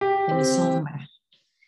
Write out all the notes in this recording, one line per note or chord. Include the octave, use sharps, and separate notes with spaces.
G4
C4